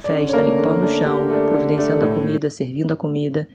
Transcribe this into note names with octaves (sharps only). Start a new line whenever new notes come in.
D5
D3 C#4 C#5
C#5
A3 A#3 D4 A#4
D3
A3 D4
D3 G4
A3 D4
D3
A3 D4
A2